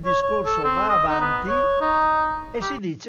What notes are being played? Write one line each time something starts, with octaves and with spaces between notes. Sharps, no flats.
C#5
C#5
A4
C4
D#5
D#4
B3
C#5
D#4
G4